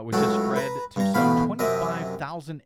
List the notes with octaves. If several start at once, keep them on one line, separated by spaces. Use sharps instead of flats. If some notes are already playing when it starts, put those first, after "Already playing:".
C#2 A2 F#3 F#4 A4
B4 A#5
G2 A#5
A1 D2 B2 F5 B5
F#2 C3 D#5 E5